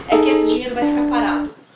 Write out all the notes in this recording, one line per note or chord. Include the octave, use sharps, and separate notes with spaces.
D#4 G#4 A4
D4